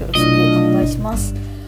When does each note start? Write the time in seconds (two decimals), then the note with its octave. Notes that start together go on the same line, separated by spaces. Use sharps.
0.15 B2 F#3 A3 D4 E4 F4 D#5